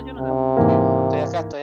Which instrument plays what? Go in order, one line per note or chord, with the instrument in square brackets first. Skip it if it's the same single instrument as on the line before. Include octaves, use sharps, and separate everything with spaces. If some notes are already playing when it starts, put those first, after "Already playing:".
Already playing: [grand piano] C#2
[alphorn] C3
[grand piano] G#2 E3 A#3